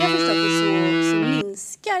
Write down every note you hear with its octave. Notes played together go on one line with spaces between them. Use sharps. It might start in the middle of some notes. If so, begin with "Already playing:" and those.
Already playing: E3
D#3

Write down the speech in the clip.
jag förstått det så, så minskar